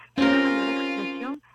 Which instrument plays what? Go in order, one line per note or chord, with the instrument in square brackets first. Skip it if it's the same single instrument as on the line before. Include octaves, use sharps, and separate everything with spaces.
[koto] C4 G4 A#4 [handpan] C#4 [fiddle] F4